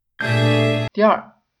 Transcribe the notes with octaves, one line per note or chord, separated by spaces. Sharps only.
G2 A#2 A3 D4 G#4 E5 G6